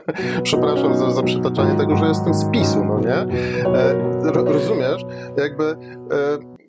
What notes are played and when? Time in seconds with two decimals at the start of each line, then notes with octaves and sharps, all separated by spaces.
0.18 B2 F#3
0.35 B4
0.53 B2 F#3 D#4
0.65 B3
0.76 C#4
0.87 B2 F#3 D#4
1.22 B2 F#3
1.57 G#2 D#3 F#3 F4
1.91 G#2 D#3 F#3 F#4
2.27 G#2 D#3 F#3
2.56 C#4
2.61 G#2 D#3 F#3 D#4
2.96 B2 F#3
3.30 B2 F#3
3.54 B4
3.65 B2 F#3 C#5
3.82 A#4
3.99 B2 F#3
4.28 C#5
4.34 B2 F#3 B4
4.46 C#5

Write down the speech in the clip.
przepraszam za, za przytaczanie tego, że jestem z PiSu, no nie? E, rozumiesz? Jakby e,